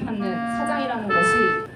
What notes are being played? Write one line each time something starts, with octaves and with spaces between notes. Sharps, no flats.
A#3
A4